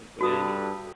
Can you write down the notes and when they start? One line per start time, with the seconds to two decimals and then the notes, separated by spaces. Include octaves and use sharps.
0.21 G2 F#4 A4 B4 D#6